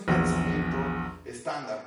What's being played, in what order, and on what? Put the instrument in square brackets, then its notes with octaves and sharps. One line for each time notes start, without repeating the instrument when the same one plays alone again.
[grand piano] A#1 E2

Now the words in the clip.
pensamiento estándar